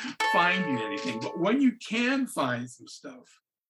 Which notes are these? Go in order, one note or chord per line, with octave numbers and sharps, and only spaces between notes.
A4 C#5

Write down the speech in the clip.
finding anything. But when you can find some stuff,